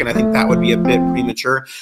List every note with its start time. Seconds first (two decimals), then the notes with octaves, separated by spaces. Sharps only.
0.15 A3
0.50 F3
0.85 C4